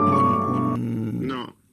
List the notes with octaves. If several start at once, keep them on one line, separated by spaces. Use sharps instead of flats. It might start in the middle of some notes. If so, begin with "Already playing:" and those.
Already playing: G2 F#3 A3 D6
C#6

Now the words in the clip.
¿O en, No,